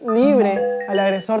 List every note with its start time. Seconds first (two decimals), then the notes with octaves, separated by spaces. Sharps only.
0.08 D#6
0.23 G#3
0.41 G5
0.56 B4
0.81 A#6
0.95 F#7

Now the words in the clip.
libre al agresor